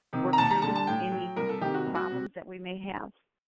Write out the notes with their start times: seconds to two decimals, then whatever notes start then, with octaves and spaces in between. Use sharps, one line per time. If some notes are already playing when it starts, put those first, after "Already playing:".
0.13 C3 D#3
0.33 A#5
0.38 D#2 A5
0.51 A#5
0.62 D3 G3 A5
0.76 A5
0.87 A2 G5
1.11 F#3
1.36 C2 A#4
1.49 A4
1.61 C3 D#3 G4
1.74 F#4
1.87 C2
1.95 F#4
2.11 C3